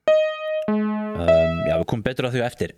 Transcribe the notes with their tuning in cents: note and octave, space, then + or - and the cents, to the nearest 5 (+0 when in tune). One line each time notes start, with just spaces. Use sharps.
D#5 -5
G#3 +35
E5 -20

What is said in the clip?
um, já við komum betur á því eftir.